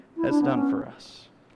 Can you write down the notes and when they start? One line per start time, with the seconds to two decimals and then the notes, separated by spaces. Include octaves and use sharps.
0.17 E4
0.29 D4
0.42 B3
0.54 C#4